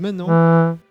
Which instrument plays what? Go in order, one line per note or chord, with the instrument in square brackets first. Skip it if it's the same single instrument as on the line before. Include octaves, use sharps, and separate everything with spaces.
[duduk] E3